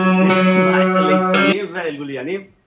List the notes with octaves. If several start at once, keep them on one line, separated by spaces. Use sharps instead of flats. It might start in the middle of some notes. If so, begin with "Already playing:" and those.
Already playing: F#3
F#3
G3